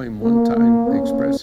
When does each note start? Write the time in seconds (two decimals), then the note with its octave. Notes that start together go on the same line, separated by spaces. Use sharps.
0.22 A#3
0.56 A#3
0.90 C#4